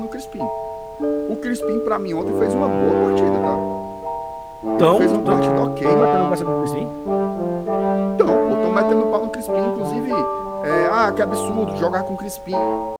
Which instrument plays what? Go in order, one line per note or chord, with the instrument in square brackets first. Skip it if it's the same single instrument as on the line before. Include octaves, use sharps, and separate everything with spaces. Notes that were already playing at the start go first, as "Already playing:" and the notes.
Already playing: [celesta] A4 E5 G5 A#5
A4 E5 G5 A#5
D4 A4 D5
D4 A4 D5
[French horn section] G2 [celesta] E4 G4 A#4
[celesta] E4 G4 A#4
A#4 E5 G5 A#5
A#4 E5 G5 A#5
[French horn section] A2 [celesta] E4 A4 C#5 G5 D6
[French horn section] A2
[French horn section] C#3 [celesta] E4 A4 C#5 G5 D6
[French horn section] D3 [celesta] D4 A4 D5 A5 D6
[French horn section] D3 [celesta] D4 A4 D5 A5 D6
[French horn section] G3 [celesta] A4 E5 G5 D6
[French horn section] F3
[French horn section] G3 [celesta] A4 E5 G5 D6
[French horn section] A3 [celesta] D4 A4 C#5 E5 A5
[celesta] D4 A4 C#5 E5 A5
[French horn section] G3 [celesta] G4 D5 A5 D6
[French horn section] D3
[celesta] G4 D5 A5 D6
[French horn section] G3
[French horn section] F3 [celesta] F4 A4 E5 A5 D6
[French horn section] G2
[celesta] F4 A4 E5 A5 D6
C#5 G5 A#5
[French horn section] A2 [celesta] C#5 G5 A#5